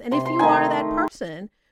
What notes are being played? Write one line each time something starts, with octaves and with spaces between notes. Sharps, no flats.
C3 C6
C6
D#3 A3 D#4 G#5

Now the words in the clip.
And if you are that person,